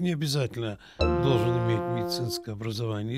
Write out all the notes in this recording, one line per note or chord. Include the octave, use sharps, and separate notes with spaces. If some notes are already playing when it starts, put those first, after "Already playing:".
D#2 F3 F4 E6